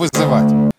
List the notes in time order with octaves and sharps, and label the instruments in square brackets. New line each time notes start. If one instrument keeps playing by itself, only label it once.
[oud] D2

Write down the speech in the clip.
вызывать,